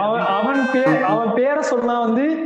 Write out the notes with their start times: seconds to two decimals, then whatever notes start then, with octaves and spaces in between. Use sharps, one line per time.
0.20 A#4
0.53 C5
0.86 D#3 D5
1.08 D#3